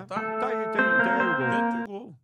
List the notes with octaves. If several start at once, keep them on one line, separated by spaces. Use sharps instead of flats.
A3 A4
C4 C5
A#3 A#4
C4 C5
A#3 A#4